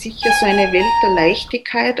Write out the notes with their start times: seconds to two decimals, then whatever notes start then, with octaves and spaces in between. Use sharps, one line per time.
0.23 G#5
0.51 G#5
0.79 A#5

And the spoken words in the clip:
sicher so eine Welt der Leichtigkeit,